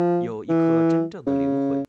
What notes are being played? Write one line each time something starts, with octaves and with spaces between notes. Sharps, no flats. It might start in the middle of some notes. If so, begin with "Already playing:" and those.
Already playing: F3
E3
C#3